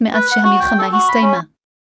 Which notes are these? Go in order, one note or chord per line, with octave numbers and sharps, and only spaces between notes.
B4
F#5
F#4
G5
A4
F#4
B5
C#4